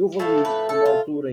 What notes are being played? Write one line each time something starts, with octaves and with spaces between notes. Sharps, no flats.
A2 F3 A3 A4
B4
A4
F4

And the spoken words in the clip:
houve ali uma altura